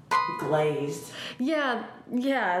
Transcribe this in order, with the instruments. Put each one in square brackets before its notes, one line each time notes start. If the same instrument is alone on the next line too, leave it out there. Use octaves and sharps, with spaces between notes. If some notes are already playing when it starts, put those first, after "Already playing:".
[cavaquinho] B4 C6 D6 D#6